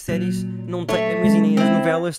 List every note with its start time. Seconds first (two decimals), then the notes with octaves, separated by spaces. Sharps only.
0.08 A#2 F#3
0.89 A3 C#5
1.24 G#3 C#4
1.57 C4 E4